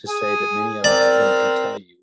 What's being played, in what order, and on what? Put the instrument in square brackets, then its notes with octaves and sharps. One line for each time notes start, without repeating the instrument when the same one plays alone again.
[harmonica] G#4 G#5
[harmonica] C4 A#4 [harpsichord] D5